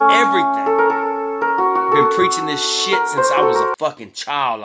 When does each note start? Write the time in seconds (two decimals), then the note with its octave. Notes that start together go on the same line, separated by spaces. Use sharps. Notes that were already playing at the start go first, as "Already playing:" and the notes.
Already playing: A3 C#4
0.66 A4
0.78 A#4
0.90 A4
1.41 A#4
1.58 F#4
1.75 F#4
1.92 A4
2.92 A#4
3.17 C5
3.37 F#4
3.42 A4
3.55 A#4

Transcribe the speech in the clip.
everything. Been preaching this shit since I was a fucking child.